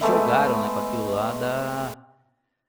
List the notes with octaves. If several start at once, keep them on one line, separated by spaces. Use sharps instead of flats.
G#3 A3 B3 E5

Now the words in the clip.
jogaram, né, com aquilo lá da